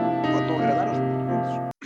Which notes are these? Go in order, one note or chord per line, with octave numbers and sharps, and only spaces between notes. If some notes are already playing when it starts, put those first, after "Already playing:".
Already playing: C3 F3 A#3 D4 E4
C3 D#4
F3 A#3
C3
F3 A#3